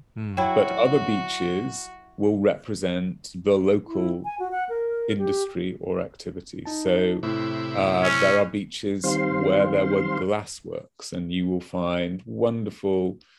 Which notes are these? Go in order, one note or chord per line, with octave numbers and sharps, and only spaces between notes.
F#3 E4 F#4 G5
E4
G#5
F#4
F#5
A#4
G4
D#4 A5
A2 C3 E4
C#4
D#3 G3 C4 C5 F5 C6